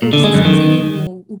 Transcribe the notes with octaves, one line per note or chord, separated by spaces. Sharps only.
A#2
D3
G#3
F#2
D#3